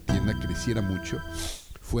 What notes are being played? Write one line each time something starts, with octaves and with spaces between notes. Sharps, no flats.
B1 E2 E4 G6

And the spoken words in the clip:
tienda creciera mucho. Fue